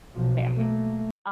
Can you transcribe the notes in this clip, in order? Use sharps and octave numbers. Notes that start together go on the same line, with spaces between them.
B1 F3
A3 A#3